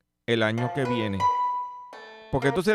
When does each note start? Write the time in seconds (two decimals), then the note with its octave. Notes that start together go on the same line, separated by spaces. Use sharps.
0.58 F3
0.85 B4
1.20 B5
1.93 A3
2.42 A#3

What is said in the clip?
el año que viene. Porque entonces